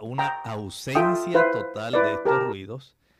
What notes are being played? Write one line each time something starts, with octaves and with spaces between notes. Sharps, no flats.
G5 A#5
F4 A4 E5 G5 D#6
E4 B4 C5 F5
E4 B4 D5
G4 A#4 A5